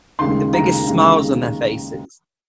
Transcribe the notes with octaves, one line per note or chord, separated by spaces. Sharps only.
D#2 C#3 G#3 C6
D#2 C#3 G#3 A#5
D#2 C#3 G#3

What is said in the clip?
with the biggest smiles on their faces.